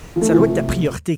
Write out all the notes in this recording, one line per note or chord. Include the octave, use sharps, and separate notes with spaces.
F3
A3
E3
F3
C3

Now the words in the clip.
ça doit être ta priorité.